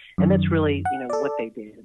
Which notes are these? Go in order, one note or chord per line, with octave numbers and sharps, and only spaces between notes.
F#2 D#3
F#5
A4 D5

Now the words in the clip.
And that's really, you know, what they did.